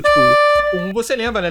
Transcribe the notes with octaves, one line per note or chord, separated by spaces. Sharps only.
D5